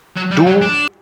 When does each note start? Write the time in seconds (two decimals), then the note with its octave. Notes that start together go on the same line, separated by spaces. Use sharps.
0.16 F#3
0.31 G3
0.46 F#3
0.62 D4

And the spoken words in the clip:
du,